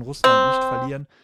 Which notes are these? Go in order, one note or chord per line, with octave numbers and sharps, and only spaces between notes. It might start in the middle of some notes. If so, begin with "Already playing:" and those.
C4